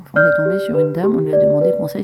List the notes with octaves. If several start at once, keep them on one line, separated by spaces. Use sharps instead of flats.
D5 F6 G6
G4
B4
G4
D5
B4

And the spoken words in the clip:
on est tombé sur une dame, on lui a demandé conseil